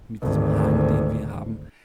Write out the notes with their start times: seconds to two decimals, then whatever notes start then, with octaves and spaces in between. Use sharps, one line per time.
0.22 G#1 D2